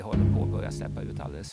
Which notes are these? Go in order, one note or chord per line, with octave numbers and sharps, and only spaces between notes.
G1 C#2